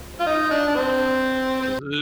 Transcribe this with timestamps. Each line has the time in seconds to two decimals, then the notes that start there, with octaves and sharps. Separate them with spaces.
0.20 F4
0.26 D#4
0.51 D4
0.68 D4
0.75 C4
1.61 C4